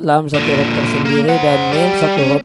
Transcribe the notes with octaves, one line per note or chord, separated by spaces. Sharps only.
A#2 D3
A#3
C5 F#5
G3 G4
C#4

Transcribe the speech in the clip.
lam satu huruf tersendiri, dan mim satu huruf